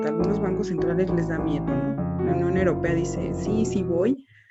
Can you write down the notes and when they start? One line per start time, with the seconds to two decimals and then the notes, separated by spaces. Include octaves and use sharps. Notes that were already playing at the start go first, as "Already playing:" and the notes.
Already playing: A3 A4
0.19 A1
0.49 F#3
0.78 A1 F#4
1.08 A1
1.38 A1
1.67 C#3 C#4
1.98 F2
2.19 F#4
2.26 C#3 F4
2.57 F#1
2.87 F#1
3.15 F2
3.46 B2
3.76 F#3